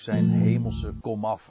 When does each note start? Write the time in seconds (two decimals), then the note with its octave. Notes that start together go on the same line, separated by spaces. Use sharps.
0.12 A#2 F3 A3
0.64 A1 D#2